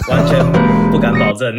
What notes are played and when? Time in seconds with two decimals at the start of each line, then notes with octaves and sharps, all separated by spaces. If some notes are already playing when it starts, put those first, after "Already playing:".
0.11 E1
0.54 G#3 A#3 C4 G4 B4
1.13 D#6 A#6 C#7